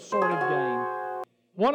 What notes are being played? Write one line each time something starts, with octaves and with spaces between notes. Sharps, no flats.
C5
G#4
F5
F#4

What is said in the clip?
sordid gain. One